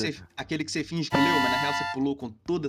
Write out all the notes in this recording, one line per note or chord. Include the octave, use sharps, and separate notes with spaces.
G1 C#3 C#4 F5 A5 B5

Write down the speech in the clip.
Que você, aquele que você finge que leu, mas na real você pulou com toda